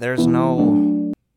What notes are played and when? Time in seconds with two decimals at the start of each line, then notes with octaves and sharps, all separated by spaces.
0.18 E3 B3 E4
0.58 F#3 A3 D4